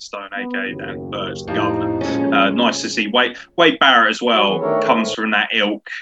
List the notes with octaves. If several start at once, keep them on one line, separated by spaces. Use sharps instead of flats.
B3
F#1 D#2
F2 A2 G3 D#4
F2 A#2 G#3 C#4
F#3 G3 F#4
E3 B3 G#4
D#3 A3 D4 A4 A#4 C#5
G#2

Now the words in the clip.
Stone, aka Danny Burch, the governor. Uh, nice to see. Wade, Wade Barrett as well comes from that ilk